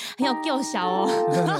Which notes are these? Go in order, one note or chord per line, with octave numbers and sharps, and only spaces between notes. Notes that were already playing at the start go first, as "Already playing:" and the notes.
D#4 G4
A#4
A4
G4
F4 A4